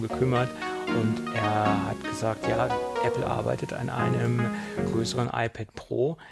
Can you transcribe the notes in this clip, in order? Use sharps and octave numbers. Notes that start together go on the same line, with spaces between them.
D#2 D#3 F#3 A#3
D#4 D#5
F#4 F#5
D#2 D#3 F#3 A#3 F4 F5
D#5
C#5
D#4 D#5
C#2 B2 F#3 C#4 C#5
D#4 D#5
C#2 B2 F#3 C#4 C#5
B3 B4
A#3 A#4
G#1 F#2 F3
G#1 F#2 F3 G#3 G#4
G#3 G#4
G#1 F#2 C#3 F#3 A#3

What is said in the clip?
gekümmert. Und er hat gesagt, ja, Apple arbeitet an einem größeren iPad Pro.